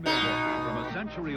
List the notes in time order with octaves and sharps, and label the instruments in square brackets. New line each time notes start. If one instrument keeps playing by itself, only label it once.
[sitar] B2 D#4